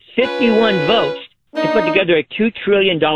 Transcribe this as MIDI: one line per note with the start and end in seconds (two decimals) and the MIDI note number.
0.21 1.15 61
0.21 1.15 65
0.21 1.15 71
1.54 1.97 58
1.54 1.97 62
1.54 1.97 63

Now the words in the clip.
51 votes to put together a $2 trillion